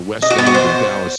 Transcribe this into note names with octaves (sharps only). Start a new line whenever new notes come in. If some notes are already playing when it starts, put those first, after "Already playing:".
D#5
F#4
B3
F#4
C5